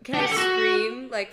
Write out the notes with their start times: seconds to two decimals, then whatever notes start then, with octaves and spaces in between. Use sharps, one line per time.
0.14 D4
0.20 G4
0.26 F#5
0.31 A4
0.37 F#4